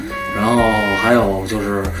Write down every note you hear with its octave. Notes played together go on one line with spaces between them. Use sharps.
C#5
A#4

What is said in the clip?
然后还有就是